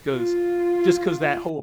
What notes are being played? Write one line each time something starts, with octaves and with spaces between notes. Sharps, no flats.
F4